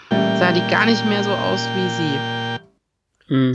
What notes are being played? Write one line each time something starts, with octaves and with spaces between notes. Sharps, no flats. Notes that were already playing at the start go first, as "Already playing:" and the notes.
A1 A#2 G3 A3 G5